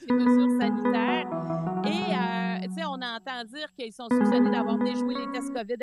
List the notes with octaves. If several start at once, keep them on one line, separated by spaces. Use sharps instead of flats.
B3
B3
G#3
B3
F#3
E3
E3
F#3
F#3
G#3
F#3
B3
G#3
B3
G#3
B3
C#4